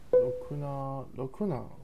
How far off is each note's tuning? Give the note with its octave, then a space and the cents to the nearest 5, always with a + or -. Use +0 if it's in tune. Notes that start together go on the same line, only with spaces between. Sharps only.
B4 +25